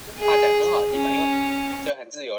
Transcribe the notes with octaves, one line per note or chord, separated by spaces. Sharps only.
G#4
C#4